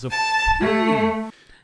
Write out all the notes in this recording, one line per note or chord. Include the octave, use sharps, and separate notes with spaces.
A5
A3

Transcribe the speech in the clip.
So, hm,